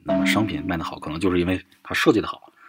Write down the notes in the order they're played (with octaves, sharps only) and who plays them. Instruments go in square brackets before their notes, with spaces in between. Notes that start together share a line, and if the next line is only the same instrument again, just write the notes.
[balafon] G3 C#4